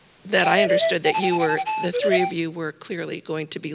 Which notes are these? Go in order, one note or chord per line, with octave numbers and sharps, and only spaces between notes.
G5
E5
D5
E5
G5
A5
G5
A5
G5
A5
G5
A5
B4
D5
E5
G5